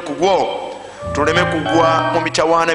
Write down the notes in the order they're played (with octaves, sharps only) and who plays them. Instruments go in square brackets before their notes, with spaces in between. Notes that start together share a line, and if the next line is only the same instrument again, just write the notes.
[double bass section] A1 E2 G2 [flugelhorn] D5
[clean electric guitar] E3 [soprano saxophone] C4
[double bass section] B2 [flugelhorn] C#4 [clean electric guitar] D4 E5 [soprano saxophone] G5
[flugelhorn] D#4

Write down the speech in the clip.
ku gwo tuleme kugwa mu mitawaana